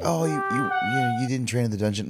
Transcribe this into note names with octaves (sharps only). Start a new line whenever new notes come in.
G4
F#5